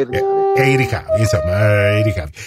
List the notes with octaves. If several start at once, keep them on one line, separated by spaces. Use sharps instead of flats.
G4
D#5